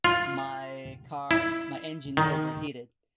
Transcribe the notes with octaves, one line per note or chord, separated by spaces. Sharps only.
F4
E4
D#3